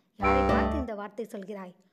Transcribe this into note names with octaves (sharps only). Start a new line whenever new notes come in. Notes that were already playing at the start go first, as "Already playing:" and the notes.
C2 G2 G5 E6 D7
A3 D5 D#5
D2